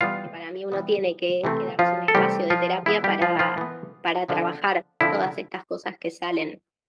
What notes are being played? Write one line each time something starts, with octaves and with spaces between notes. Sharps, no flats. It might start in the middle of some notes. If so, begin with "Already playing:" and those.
E3 G3 B3 F4 F5
E3 G3 B3
C3 E3 A3 C4
F3 F4
A4
C3 E3 G3 A3 C4 G4
F3 F4
E3 B3 E4
G3 G4
F3 F4
F3 F4
E3 B3
D3 F3 C4
D3 F3 C4 E4